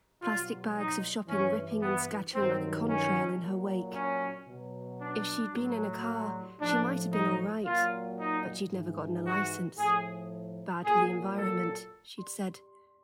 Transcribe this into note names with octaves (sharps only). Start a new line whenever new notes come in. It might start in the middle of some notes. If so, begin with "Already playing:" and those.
B2 F#3 F4
D#4
G2 E3 C#4
B3
G2 D#3 F#3 C4
C#4
A#2 F#3
C#4
B2 F#3
D4
A2 F#3
A2 F3 D4
D#4
A#2 F#3 F4
D#4
G#2 E3
F#4
A2 F3 G#4
A#2 F#3 G#4
A4